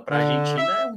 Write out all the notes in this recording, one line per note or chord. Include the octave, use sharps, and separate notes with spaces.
D3
E5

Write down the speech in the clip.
para a Argentina é um